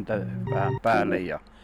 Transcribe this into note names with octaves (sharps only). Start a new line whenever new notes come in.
A#2 F#3
A#2 C#3 G4 A#5 A#6
F3 C4 D#4 F4 F#4 D5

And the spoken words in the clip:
vähän päälle ja